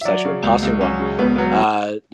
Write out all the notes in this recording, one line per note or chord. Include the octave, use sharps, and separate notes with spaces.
E5
F#3 D5
C#3
C#2
C#2
F#3 C#4
C#3
C#2 B3
F#3 B3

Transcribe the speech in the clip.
statute and passing one uh,